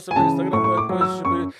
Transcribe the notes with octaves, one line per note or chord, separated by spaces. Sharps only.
G#5
C#3 E3 A5
A2 C#6
C#6
D6
F#3
E6
F#2 C#6